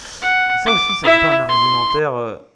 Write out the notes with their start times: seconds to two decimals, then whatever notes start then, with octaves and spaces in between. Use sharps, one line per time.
0.22 F#5
0.66 D6
1.04 E4 E5
1.48 C6